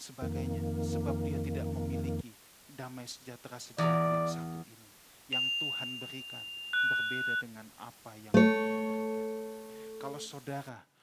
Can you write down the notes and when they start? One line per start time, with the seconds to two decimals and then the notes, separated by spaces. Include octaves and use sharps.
0.22 F2 D#3 A#3
3.78 E2 D5 A#5
5.33 F7
6.73 F#6
8.34 A3 C#5